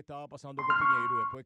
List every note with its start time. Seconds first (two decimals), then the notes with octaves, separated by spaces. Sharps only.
0.59 C6
0.70 F6
0.81 C#6